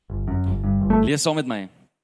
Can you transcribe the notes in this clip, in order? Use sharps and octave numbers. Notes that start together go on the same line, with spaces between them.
G1
F#2
G1
G2
G1
A3